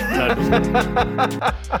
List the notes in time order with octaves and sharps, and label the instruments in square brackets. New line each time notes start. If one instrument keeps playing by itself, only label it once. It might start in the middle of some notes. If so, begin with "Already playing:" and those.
Already playing: [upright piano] A#2
C#3 F3 G#3